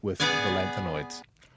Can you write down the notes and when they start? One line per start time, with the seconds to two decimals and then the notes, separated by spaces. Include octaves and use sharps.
0.20 B3 G#4 D5 G#5